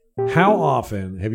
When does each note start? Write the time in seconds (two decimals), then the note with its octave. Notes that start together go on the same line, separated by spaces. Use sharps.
0.17 A#2 G4
0.46 F#3 A3 C4 E4